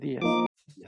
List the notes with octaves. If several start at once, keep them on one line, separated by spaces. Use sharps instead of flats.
F3 A#3 D#4 D6